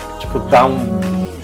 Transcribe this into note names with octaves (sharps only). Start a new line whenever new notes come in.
G#2 F#3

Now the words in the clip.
tipo, dá um,